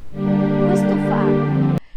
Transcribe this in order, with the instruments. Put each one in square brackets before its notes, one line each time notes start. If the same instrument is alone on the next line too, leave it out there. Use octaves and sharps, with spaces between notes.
[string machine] D3 G3 A#3 D4 G4
D3 F3 C4